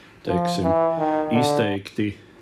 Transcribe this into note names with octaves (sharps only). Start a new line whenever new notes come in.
F3
E3
D#3
D3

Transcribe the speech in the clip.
teiksim, izteikti